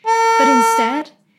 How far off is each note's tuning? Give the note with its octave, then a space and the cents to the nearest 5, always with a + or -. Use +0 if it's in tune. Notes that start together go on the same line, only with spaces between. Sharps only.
A#4 -45